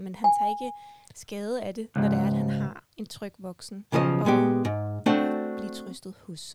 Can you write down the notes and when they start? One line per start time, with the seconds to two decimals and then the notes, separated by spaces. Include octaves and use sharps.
0.24 G#5
1.96 C#2 G#2
3.92 B1 C#3 F3 A4 D#5
4.25 A#2 G#3 B3 G4
4.65 G#2
5.06 A3 C4 D4 F#4